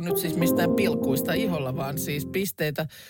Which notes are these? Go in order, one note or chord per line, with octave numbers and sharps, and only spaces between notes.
F3 G4
D#4
F3
C4
A2
A#3
C4
A2 A#3
F3
C4
F3
F2 C4
C3
G3
F2
F2